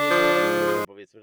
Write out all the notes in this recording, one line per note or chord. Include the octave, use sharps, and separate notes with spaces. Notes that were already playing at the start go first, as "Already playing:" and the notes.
Already playing: D4
F3
G#2
G#3